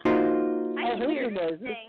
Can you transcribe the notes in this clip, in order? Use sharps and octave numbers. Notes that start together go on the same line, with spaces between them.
A#3 D#4 F4 F#4 C5